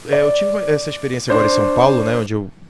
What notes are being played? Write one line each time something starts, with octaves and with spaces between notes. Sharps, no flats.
D5
D4 C5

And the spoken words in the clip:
É, eu- é, tive essa experiência agora em São Paulo, né? Onde eu.